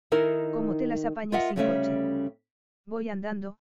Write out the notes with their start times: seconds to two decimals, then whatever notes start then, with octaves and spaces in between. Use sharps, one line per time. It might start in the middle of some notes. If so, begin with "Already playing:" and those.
0.12 D#3 D#4 E4 A#4
1.32 F4 A#4 D#5 E5 F#5
1.56 D2 C#3 G3 A3 C#4 E5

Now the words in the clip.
¿Cómo te las apañas sin coche? Voy andando,